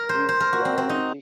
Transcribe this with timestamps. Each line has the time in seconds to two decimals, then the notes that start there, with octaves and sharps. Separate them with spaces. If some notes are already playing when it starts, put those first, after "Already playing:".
Already playing: A#4
0.09 C5
0.29 C5
0.40 A#4
0.53 F#4
0.65 C4
0.78 C4
0.89 D#4